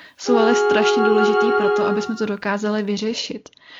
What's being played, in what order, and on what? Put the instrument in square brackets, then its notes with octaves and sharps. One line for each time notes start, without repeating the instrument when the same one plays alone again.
[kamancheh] F#4 F6 [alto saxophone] G#4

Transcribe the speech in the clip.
jsou ale strašně důležitý pro to, aby jsme to dokázali vyřešit.